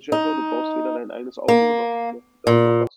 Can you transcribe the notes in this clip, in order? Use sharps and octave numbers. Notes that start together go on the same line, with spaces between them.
D#4
A#3
A#2